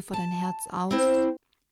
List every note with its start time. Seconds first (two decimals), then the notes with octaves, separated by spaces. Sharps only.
0.13 A5
0.91 C4 E4 C5